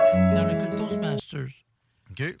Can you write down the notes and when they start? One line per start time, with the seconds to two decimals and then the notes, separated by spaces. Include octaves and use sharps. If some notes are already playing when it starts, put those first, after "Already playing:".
Already playing: C#5 E5
0.12 F#2
0.31 G#3
0.51 E3
0.71 G#3
0.91 G#3